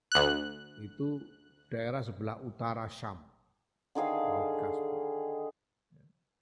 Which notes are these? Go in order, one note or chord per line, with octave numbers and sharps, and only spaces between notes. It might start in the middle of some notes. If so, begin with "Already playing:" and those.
D2 F#6
D3 D#3 G#4 F5